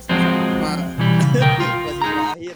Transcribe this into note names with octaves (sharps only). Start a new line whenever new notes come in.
F3 F#3 G#3 C4
B2 E3 G3
C#3
B1 A#4 G5
F4
D#4 G#4 A#5